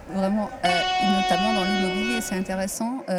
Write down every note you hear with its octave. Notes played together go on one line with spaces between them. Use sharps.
F#4 F#5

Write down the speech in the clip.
Vraiment, notamment dans l'immobilier, c'est intéressant.